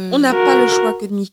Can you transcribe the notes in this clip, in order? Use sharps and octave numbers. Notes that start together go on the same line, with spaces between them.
F#4 A#4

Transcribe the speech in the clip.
On n'a pas le choix que de